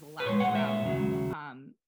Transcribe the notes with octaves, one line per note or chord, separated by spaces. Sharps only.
B4
A#2 G#3 C#5
F#5
E5
D#2 C#3 F#3